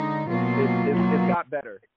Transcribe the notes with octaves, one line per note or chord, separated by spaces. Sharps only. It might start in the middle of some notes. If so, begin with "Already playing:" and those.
Already playing: D3 G#3 D#4
B2 F#3 A#3 F4
B2 F#3 A#3 F4